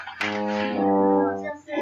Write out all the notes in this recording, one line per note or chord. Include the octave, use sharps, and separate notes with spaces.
G#2
G2